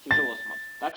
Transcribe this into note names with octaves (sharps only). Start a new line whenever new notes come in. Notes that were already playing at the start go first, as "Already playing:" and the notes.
A6